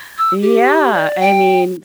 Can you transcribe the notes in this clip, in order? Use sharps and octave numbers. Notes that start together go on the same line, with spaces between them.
E6
G4
D5
G5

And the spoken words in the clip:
Yeah. I mean,